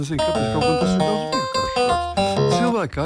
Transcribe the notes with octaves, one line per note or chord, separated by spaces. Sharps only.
D#4
A2
B3
F#2
D#3
C5
C5
B3
F4
G3
C#2
F3